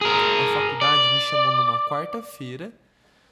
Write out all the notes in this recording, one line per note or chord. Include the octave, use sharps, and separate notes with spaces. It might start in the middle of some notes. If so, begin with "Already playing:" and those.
G#4 A#4
D5